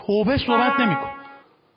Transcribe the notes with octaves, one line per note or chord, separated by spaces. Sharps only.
C#4